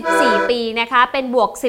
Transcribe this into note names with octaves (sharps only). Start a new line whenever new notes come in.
G3 E4 B4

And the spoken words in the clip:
14 ปีนะคะ เป็นบวก